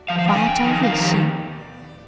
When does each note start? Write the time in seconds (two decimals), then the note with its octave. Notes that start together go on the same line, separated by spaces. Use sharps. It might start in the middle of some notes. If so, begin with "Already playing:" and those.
0.08 F3 F5
0.19 F5
0.28 D3 G5
0.37 G#5
0.47 F2 G5
0.64 D#3
0.83 F2 F5
0.92 A#4
1.01 D#3 G4